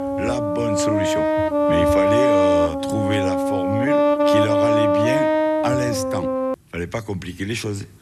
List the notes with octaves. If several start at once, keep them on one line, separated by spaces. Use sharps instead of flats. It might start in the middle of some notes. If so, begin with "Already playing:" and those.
Already playing: C#4
D4
D#4
D4
C#4
D4
D4
D4
D#4
D4
C4
C4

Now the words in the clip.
la bonne solution. Mais il fallait euh, trouver la formule qui leur allait bien à l'instant. Il fallait pas compliquer les choses.